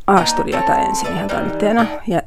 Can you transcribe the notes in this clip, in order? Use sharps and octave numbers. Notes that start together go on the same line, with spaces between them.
A#3 B3 D4 D#4
C4 A4 C#5 A5
A4 B4 D5 E5
D#3 E3 G3 D#4
A3 D4 D#4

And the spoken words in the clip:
A-studiota ensin ihan toimittajana. Ja,